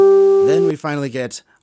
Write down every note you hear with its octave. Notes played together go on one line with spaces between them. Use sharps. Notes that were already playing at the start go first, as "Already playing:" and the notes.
Already playing: G4